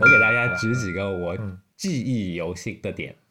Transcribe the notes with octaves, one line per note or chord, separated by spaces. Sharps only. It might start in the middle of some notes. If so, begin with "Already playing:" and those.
F6 D7